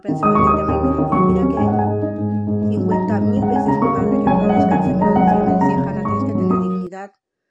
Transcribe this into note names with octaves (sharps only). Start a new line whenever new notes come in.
D#3
G#3 D#6
D#2 C#6
D#6
D#4
D#2
C#4
D#3
F#3 C#6
D#2
C#4
G#2 G#5
G#2 F#5
G#5
G#3
D#4
G#2
G#2
G#2
G#2
F#3
D#4 A#5
G#2
G#2
C#2
F#5
C#4 G#5
C#3 A#5
A#3 C#6
C#2
C#4
F#1 G#5
G#3
F#5
F#2
D#3 G#5
F#1
G#3 A#5
F#1 F#5
G#3 G#5
F#5
F#2
C#3 A#5
F#1
G#3
G#2 C#6
C#4
F#3
A#3 D#6